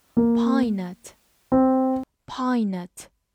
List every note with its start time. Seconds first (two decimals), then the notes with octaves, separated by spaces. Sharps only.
0.17 A#3
1.52 C4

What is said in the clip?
pine nut，pine nut，